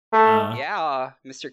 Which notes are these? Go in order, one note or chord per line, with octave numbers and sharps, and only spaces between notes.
A3